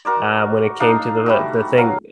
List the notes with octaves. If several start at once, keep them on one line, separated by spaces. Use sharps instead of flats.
F#4 A#4 C5 D5
D4 D#4 F5
G3 A3 F#4
F#3 F5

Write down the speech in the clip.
uh, when it came to the the thing.